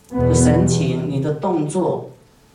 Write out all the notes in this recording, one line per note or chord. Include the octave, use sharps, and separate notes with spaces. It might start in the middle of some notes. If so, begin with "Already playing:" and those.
E2 B2 B3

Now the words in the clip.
的神情，你的动作，